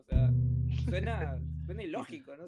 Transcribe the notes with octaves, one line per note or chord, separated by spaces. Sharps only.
D#2 B2